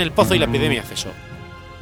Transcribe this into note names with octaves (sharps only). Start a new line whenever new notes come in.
A2
F#2
A#2
A3
A#2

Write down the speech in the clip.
el pozo y la epidemia cesó.